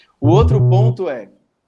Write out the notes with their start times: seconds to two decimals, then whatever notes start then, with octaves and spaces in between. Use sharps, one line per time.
0.24 A#2
0.33 C#3
0.42 E2
0.50 C3
0.59 B2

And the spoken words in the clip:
O outro ponto é,